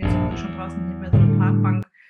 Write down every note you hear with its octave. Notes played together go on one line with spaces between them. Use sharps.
A#1 G2
E2
A2 D3 G3 A3